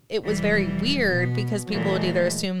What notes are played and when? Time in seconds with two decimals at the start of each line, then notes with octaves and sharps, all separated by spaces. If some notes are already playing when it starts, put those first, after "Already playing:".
0.23 F1 E3 G3
1.08 B2 B3
1.71 A#2 E3 F#3 G#3 A3